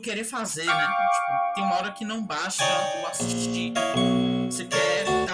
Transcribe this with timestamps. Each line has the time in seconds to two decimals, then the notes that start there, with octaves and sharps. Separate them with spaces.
0.67 F5 G5 C#6 D6
2.58 D#4 C#5 D5 G5 G#5 D6
3.20 A#1
3.75 E4 C#5 D#5 F5
3.94 B1 C#6
4.72 D4 A4 A#4 C#5 D5
5.05 D2 F#4 A5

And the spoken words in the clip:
querer fazer, né? Tipo, tem uma hora que não basta o assistir, você quer estar